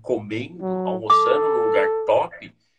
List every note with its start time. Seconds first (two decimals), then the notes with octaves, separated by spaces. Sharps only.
0.62 F#3
1.10 A4 D6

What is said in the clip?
comendo, almoçando num lugar top,